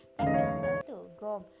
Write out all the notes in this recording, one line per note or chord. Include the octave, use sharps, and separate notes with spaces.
F1 D#2 C#3 F5
D#5
C#5 F5
C#5